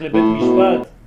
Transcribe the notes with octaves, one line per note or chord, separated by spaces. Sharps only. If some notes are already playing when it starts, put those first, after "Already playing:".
A2
B2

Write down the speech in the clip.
לבית משפט